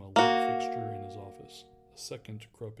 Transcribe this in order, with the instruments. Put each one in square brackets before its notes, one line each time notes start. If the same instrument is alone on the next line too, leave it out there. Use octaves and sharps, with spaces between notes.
[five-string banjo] A#3 F#4